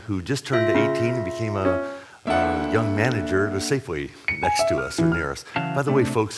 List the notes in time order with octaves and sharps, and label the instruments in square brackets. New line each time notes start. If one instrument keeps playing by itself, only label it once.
[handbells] F4 E5 A#6
[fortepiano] C#3
C#4
[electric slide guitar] A#3 D4 A4 [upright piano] E5 F#5
[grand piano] C#7
G#5
E5
F6
E3
F6
[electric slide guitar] C#3 E3 F#3 F#4 F5 A5
C3 A3 D4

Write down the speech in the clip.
who just turned 18 and became a, a, young manager at a Safeway next to us or near us. By the way, folks,